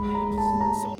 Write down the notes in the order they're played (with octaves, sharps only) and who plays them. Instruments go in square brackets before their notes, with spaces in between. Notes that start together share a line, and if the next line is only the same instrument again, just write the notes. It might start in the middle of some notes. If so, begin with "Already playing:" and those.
Already playing: [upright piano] G#2 B5
A#5
G#2
A5
G#2
A#5